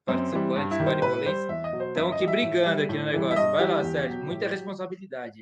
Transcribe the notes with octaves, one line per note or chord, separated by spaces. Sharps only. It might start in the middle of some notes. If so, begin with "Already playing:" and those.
F#2 C4
E3 G3
G2
E4
D#3 G3
C5
A2 B4
G3 C5
E2 E5
D#5
B2 F#3
C5
F#2 E5
D#5
E3 G3
E5
A2
G3
A2
E3 G3
E5
G2 D#5
E3 G3 G4
E2
B2 F#3
A2
F#3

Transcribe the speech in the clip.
participantes baribolenses, estão aqui brigando aqui no negócio. Vai lá, Sérgio, muita responsabilidade